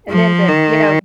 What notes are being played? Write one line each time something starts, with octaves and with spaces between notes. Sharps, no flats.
F3
D#3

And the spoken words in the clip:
and then the you know